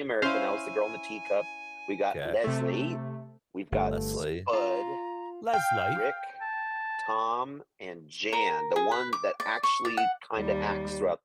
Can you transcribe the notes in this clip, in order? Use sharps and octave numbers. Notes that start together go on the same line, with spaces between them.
C#4 E4 C5 F5 G#5
C3 A3
G1 A3
F4 A#5
F5 G5
A5
A#4
G#4
B4
D6
D5
C#6
D5
F#5
D#2 G3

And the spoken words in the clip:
American, that was the girl in the teacup. We got Okay. Leslie. We've got Leslie. Spud, Leslie. Rick, Tom, and Jan, the one that actually kind of acts throughout